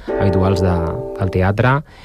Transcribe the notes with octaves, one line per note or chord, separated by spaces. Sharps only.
C4 E4 G4 A4 D5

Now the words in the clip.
habituals de, del teatre,